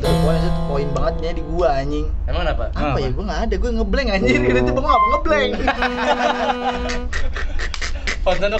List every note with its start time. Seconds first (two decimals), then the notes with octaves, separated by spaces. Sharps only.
0.04 E3 F3
4.22 B2
4.88 C6
5.29 G#2
5.78 B3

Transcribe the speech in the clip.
tuh the point, tuh poin bangetnya di gua anjing. emang apa Apa ya? Gue nggak ada, gue ngeblank anjir. Itu bang apa ngeblank? Tuh